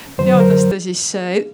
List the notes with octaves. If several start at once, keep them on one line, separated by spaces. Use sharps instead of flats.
F#2 D3 F#3 C5
A#4